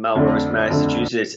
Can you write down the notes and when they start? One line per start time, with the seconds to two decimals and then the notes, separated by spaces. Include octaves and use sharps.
0.15 F2 D3 A3 D4
0.70 F2 D3 A3 D4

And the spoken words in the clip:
Melrose, Massachusetts,